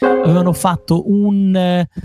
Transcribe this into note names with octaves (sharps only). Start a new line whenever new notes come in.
C4 G#4 C5 C#5 F#5 G5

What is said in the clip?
Avevano fatto un, eh,